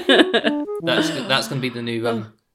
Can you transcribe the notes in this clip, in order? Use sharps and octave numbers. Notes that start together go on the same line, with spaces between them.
F#4
D4
G#4
E3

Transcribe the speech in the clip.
That's that's gonna be the new um,